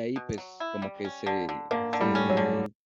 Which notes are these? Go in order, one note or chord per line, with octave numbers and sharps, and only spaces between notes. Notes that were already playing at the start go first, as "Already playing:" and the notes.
B2
F#3
E4
G3
C#4
D3
D3
D3 A#3
D3
G3
C#4
F#3
D3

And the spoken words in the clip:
ahí, pues como que se, se